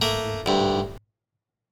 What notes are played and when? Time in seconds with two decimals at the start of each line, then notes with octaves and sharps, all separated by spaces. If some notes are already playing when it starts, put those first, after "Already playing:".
0.02 A3 A#3
0.46 D2 G2